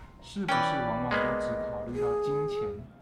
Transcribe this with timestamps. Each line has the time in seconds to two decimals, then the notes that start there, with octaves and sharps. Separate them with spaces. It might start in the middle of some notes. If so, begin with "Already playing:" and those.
0.48 E3 C#4 G4 B4 D5
1.11 G#3 A#3 B3 D#5
1.94 G#4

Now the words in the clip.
是不是往往都只考虑到金钱，